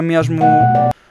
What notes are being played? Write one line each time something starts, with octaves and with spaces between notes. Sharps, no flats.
B2
A3 F#5
B2
D5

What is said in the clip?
mesmo